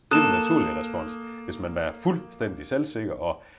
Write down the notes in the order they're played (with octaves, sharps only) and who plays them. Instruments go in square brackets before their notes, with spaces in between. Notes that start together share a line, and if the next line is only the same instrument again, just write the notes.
[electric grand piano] A#3 D#6 [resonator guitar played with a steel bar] A4 [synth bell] F#6 E7